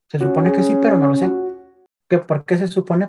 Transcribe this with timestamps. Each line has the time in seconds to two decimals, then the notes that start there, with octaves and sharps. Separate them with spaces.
0.21 C#4 F#4
0.46 G#4
1.23 F#4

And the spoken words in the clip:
Se supone que sí, pero no lo sé. ¿Por qué se supone?